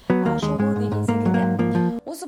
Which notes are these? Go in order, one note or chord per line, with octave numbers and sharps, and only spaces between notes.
F#3 B3
D#2 A#3
D#2 G#3
G#2 G#3
G#2
G#2
G#2 A#3
F#3
A#3
G#2
F3 A#3
F3